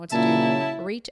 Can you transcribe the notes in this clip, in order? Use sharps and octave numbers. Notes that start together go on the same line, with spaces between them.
A#2 C#3 F#3 E4 A5